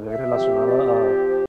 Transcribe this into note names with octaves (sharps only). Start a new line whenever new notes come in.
E5
F3 C4 G4
D5
C5